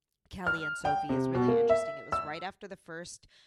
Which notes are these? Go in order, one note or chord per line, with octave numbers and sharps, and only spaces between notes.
F6
G5
C3
B2
A#3
E5
E6